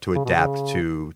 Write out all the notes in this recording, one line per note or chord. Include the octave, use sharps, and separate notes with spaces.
C#3
B2
C#3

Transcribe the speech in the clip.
to adapt to